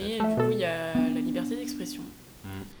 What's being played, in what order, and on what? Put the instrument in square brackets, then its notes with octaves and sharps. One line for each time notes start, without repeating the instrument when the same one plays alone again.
[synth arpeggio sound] A3 E5
B2 A4
[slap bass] B3 D4